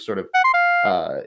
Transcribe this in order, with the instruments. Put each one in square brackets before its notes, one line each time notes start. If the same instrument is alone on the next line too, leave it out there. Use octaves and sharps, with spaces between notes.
[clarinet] F#5
C6
F5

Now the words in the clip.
sort of uh,